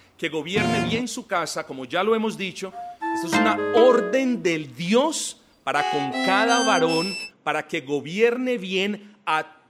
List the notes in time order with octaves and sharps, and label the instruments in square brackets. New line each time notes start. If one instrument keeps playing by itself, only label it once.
[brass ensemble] G1 F#3 F4 [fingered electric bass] E2 A#2
[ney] F5
[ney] E4 [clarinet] A5
[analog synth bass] G#2 [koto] D#4 C5 A5 [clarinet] F5
[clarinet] G#4 [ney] D5
[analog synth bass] E4
[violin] F#4 G#4
[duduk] C4 [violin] E5
[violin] G6
E7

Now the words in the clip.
que gobierne bien su casa, como ya lo hemos dicho, esto es una orden del Dios para con cada varón para que gobierne bien a